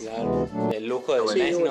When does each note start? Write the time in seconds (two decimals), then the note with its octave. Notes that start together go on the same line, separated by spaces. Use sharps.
0.15 D2 C3 E3 G#3 B3
0.50 A#2 F#3 A3 D4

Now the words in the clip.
Claro, del lujo del Sí, mes, bueno.